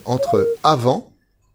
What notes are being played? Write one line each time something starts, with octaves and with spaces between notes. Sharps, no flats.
C#5
F5
A#4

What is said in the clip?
entre avant